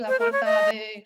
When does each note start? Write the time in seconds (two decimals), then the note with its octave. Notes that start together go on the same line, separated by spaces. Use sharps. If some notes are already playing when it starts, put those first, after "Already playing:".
0.08 C5
0.20 A#4
0.32 C#5
0.45 D#5